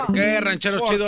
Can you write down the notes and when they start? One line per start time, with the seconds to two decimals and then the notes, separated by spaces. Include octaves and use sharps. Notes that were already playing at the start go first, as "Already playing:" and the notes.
0.09 G3
0.14 B3
0.19 D4
0.24 A3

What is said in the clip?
¿Por qué, ranchero Porque chido?